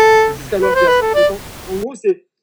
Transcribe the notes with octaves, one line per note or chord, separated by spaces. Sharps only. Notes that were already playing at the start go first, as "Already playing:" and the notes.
Already playing: A4
B4
C5
B4
A4
D5